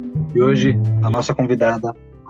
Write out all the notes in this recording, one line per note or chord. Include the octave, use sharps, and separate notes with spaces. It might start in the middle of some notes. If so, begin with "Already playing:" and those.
Already playing: B3
D#3
G#3
A2
A2